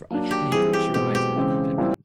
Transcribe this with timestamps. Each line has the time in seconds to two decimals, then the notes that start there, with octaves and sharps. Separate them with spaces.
0.10 F#3 A#3 D4
0.31 G4
0.52 E3 G3 C4 E4 G#4
0.73 G4
0.94 B2 G#3 C4 G4
1.15 G4
1.36 C#3 E3 G#3 C4
1.78 A#2 G3 C4 E4